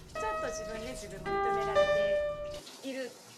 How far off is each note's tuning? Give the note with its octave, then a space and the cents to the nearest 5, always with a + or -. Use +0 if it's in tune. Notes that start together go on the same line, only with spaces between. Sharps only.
D#5 +30
G4 +20
D5 +10